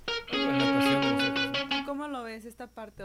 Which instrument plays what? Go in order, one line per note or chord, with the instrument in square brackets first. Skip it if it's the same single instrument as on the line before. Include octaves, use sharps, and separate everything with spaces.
[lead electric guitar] A#4
[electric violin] C#4 [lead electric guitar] G#4
[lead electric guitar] A#4
G#4
A#4
B4
B4
C#4
C#4